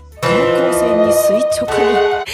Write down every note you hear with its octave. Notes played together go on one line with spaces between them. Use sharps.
E3 F3 C4 D#5
G#3 A3 F#5